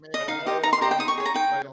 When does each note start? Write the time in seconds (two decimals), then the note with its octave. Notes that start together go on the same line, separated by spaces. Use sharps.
0.14 D#5
0.28 D#4 F5
0.47 G4 C5 D#5
0.63 D#4 A#5
0.73 C6
0.81 G4 C5 D#5 A#5
0.91 G5
0.99 D#4 D#6
1.08 C#6
1.18 G#4 C#5
1.26 A#5
1.34 D#4 G5